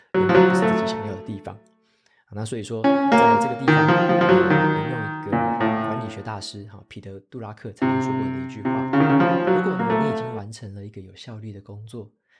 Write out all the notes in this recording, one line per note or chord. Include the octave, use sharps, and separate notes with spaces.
F#3
F3
F#3
A3
C#4
A#3
D#3
F3
F3
F3
F#3
D#3
A#2
A2
C3
C3
C#3
D#3
C#3
F3
F#3
A#3
A3